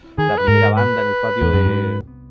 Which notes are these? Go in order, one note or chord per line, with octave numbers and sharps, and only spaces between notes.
D#3 G#4
B4
G#2 A#4
B4
E2
F#2
G#2